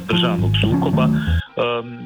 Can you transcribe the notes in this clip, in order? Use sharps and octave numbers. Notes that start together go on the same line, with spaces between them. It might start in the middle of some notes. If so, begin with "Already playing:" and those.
F3
G#1
F#1 F3 C#4
D2 D#3 F#3 A3
E2